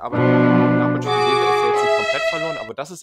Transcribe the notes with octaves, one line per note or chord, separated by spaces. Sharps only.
B2 F3 D4
F#4 G#4 D6
E5